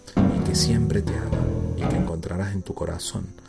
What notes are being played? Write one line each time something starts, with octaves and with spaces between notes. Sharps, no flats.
F#2 A3 A#3 C4
D#2 F#3
A2
E1 A2
F#1 B1 C#3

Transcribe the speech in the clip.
y que siempre te ama y que encontrarás en tu corazón